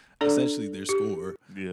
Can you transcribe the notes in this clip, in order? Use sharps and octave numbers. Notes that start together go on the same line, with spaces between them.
D4 A4 D5 A#5
G4